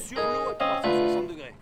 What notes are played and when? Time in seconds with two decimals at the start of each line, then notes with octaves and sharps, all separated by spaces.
0.16 D#4 G#4 A#4
0.60 C4 C#4 D#5 F5
0.84 D3 A3 F4 B4